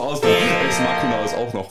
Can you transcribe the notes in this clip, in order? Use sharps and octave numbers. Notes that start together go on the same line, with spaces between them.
F3 A#3 A4 D#5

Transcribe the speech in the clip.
ausfindet. Ex Machina ist auch noch,